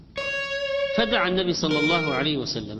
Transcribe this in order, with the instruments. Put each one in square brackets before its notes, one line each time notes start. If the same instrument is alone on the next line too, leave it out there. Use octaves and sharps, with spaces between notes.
[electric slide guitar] C#5
A#4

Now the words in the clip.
فدعا النبي صلى الله عليه وسلم.